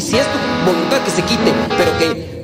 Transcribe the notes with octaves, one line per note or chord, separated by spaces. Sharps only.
E3 G#3 D#5
B3
A3 B3 C#5
A#3 G#4 B4 G5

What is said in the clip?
si es tu voluntad que se quite, pero que